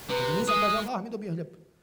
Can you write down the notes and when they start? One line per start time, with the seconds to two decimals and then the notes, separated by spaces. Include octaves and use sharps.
0.10 C3 B4
0.48 G#3 D#6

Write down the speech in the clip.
Kaže, nisam, kaže, Allah mi dobio hljeb.